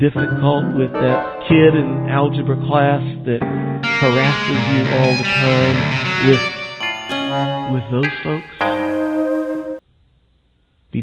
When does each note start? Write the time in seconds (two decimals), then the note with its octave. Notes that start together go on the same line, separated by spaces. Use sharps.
0.15 F2 C3 C4 D4 E4 F#6
0.31 C#3
0.58 F3 G3 B3 C4 D#4
0.76 C#5
0.94 D#4 A4 A#4 D5 E6
1.08 C5 C#5 E5 F#5 A5 C6
1.50 C3 E3 G#3 D4 G#4
3.41 C#3 G3 A3 A#3 G4
3.84 A#3
4.23 G#3
4.54 A#2
4.85 C#2
5.04 G#5
5.24 G3
5.46 D3
5.60 F#2
5.74 D2
5.91 C3
6.05 F#3
6.34 D5
6.81 A2 F4 F#7
7.09 C#4 D#5 G#5
7.27 C#3
8.03 G4 G#4
8.61 G2 G#3 D#4 C5 G5